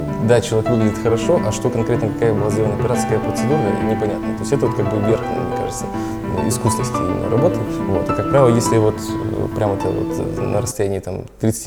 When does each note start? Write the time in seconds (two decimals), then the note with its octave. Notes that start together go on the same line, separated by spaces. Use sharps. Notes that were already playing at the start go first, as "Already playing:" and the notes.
Already playing: D3 E5
0.08 G3
0.22 G3
0.37 G3
0.51 E4
0.65 A2 E5
0.80 A3
0.93 A2
1.08 A2
1.22 G3
1.37 G3
1.50 A2
1.65 B3
1.80 E4
1.94 D3
2.08 D3
2.22 D3
2.37 B2
2.50 A3
2.65 B2
2.79 B2
2.93 A3 G5
3.09 B2
3.23 D4
3.37 A3
3.51 A2 G5
3.66 G3
3.80 A2
3.94 A2
4.09 A2
4.23 A3
4.37 A2
4.52 A2
4.65 B2 B5
4.80 B2 E5
4.95 B3
5.03 B2 E5
5.22 B3 G5
5.37 B2
5.51 B3 G5
5.65 B3
5.81 G3
5.94 A2
6.09 A2
6.24 G3
6.37 A3 A5
6.51 B2
6.65 A3 B5
6.80 B2
6.94 D4 D6
7.09 D4
7.23 A2
7.38 D4
7.51 B3
7.67 E3
7.80 G3
7.95 D4
8.09 D4 E6
8.24 E3
8.37 E3 D6
8.52 G3
8.65 A2 B5
8.80 A2
8.95 A2
9.08 A2
9.23 A2
9.38 A2
9.51 A2
9.67 D4
9.80 E3 A5
9.94 E3
10.10 B3
10.23 E3
10.37 B2
10.53 B2